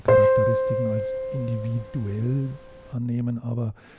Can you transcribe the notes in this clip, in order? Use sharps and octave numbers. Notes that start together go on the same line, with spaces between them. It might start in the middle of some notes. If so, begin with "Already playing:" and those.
C5